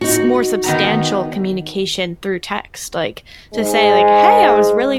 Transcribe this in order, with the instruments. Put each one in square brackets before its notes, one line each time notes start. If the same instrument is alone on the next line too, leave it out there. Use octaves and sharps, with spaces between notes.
[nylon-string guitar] D#4 F#4
[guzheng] D#3 B3 A#5
[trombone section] G#2 G#3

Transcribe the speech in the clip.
more substantial communication through text. Like to say like hey i was really